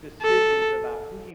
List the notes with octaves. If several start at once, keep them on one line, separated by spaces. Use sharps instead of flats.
A4